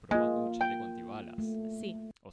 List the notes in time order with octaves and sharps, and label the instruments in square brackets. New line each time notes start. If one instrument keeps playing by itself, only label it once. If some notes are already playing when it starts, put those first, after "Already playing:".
[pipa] G#3 [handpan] A#3 F4
[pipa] G5
[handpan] A3